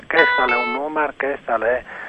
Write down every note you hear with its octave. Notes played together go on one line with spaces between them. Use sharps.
B4
A4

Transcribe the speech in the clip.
Questo è un numero, questo è